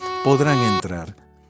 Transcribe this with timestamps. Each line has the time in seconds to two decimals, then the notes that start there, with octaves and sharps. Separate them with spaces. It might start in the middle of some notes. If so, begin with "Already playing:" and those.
Already playing: F#4
0.46 F#4